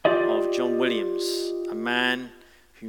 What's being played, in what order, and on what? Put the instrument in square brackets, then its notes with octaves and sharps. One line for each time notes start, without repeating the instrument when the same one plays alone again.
[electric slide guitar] F4 G4 D5 D#5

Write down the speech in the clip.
of John Williams, a man who